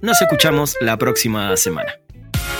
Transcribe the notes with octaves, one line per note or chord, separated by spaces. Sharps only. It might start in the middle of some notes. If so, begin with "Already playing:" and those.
F5
E5
D5
C5
A#4
C5
A4
A#4
A#4
E5
D5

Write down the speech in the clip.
Nos escuchamos la próxima semana.